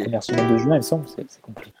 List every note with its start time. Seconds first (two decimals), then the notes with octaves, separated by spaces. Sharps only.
0.29 F#4
0.33 E4
0.38 G4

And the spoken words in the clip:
La première semaine de juin, il me semble, c'est compliqué.